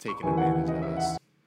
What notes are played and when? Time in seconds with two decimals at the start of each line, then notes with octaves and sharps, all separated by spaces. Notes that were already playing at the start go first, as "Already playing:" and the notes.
0.08 C#6
0.23 D#2 C#3 E3 A#3 E4 G#5
0.37 F#5
0.68 D#5
0.82 E5
0.97 F#5